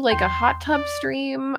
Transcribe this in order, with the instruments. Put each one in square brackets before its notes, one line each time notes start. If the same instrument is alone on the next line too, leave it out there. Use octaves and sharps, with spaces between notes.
[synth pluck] E2 G5 G6 [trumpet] C6
[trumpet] D5